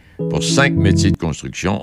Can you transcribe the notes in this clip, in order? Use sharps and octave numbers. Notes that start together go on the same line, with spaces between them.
E3 C#4 G#4 B4
E3 C#4 E4
F#2 C#3 E3 G#3 E4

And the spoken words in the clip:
pour cinq métiers de construction.